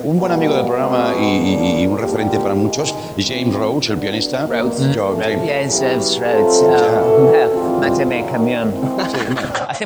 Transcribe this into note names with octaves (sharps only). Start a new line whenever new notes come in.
B2 G3 A#3
B2 G#3 C4
C#3 F3 A#3 D4
G#2 F3 A#3 D4 G4
F2 C3 D#3 G#3
C3 E3 G3 C4 F4
G2 D3 F#3 B3 D4
G2 D#3 F#3 A#3
C3 F3 A3 C#4
C#3 F#3 B3 E4 G4
F#3 A3 C4 F4 A4
E3 A3 C#4 F#4 A4
G#2 E3 G3 C4 F4
F#2 D#3 F#3
G#3 C4 E4